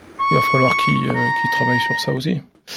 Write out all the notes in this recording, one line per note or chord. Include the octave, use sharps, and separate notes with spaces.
C#6
A#5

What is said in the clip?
Il va falloir qu'il qu'il travaille sur ça aussi.